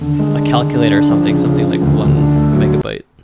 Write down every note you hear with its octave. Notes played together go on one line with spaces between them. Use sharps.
D3
G#3
D4
D3
D4
D4
F3
C#3
C#3
C#3
D2
D2
D4
A3
F#3